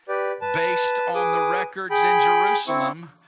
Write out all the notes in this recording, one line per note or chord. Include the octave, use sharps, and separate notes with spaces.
G4 B4 D5
B4 A5
G#4 B4 D6 D#6
G#4 G5 B5
C4 E4 C#6